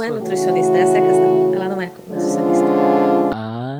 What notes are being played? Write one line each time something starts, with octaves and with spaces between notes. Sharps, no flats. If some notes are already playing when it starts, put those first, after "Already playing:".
C#3 E3 A3 C#4 F#4
D3 F3 G#3 C#4 F4